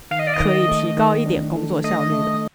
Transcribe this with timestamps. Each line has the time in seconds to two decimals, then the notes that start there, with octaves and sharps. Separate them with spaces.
0.11 D#3 F5
0.19 D#5
0.27 D5
0.34 D#5
0.40 D#3
0.68 A3
0.97 D#3
1.26 D4
1.55 A4
1.84 A3 D#5
2.12 A3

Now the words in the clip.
可以提高一点工作效率的。